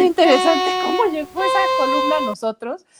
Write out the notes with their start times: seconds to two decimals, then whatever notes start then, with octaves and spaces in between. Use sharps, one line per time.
0.23 F#4
1.38 C5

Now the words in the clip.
interesante cómo llegó esa columna a nosotros.